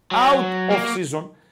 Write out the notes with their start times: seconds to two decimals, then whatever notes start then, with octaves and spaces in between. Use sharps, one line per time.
0.11 F#3
0.70 A#3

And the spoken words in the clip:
out of season